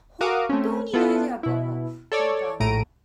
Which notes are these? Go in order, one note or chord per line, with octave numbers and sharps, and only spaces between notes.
F#4 A#4 F5 D6 D#6
A3 C4 C#4
B3 E4 F4 A4
B2 E4
A4 C#5 D5
A#1 A2 A3 A#5 D7 D#7